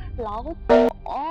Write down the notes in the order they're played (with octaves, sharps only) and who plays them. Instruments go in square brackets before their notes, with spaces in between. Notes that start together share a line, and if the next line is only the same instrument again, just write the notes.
[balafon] B3 D5 E5 [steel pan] A#4